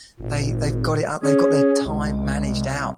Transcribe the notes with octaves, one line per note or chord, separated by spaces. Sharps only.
G#1 A#2
C#4 G#4 C#5
C2 G#3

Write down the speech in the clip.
they, they've got it up. They've got their time managed out.